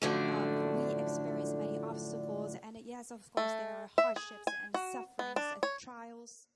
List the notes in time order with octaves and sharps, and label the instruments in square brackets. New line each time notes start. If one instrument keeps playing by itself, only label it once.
[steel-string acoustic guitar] F#2 A2 D3 F3 A3 D4
[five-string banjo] A3
E5
G#4
G#5
F#4
B3
D4
C#5